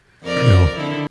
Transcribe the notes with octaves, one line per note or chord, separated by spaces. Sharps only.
F2 A#4 D5
D3 D#3 E4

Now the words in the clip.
you know,